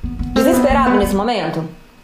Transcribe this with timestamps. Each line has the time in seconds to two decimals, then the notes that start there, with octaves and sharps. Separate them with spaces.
0.03 B3
0.19 B3
0.36 C4
0.53 B3
0.70 A#3
0.86 B3
1.03 B3